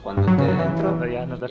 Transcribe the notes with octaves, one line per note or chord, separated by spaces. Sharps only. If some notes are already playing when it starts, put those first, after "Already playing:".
G2
F#3
C#3
F#3
E3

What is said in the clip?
cuando esté dentro. Cuando ya nos des